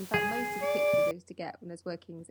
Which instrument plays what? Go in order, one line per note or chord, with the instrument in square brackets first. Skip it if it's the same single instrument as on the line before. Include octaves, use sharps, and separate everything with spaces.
[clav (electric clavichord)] G#4
[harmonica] D5